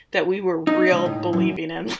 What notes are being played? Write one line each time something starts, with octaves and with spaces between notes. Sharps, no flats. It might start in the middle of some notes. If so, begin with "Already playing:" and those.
D#4
C#2
A2
F#2